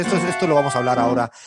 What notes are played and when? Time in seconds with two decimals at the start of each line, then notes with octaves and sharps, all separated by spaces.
0.04 F3 A#3 C4 F#4 F#5 A5
0.27 E5 F5
0.56 G4 D6 G6
0.96 F2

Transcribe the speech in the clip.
Esto, esto lo vamos a hablar ahora